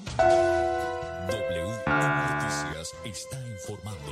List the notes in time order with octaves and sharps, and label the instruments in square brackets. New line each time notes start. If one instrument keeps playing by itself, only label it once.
[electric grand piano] F4 F#5 [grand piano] E5
[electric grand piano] C5
D2 F6